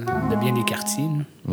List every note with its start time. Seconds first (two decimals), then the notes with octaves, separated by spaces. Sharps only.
0.07 F#4
0.14 A3
0.21 C4
0.29 G#3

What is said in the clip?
de bien des quartiers. là.